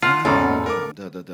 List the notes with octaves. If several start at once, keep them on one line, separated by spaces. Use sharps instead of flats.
F4 F#5 A5 C6 F6
E2 G#2 B2 C#4 A4
A#4 D6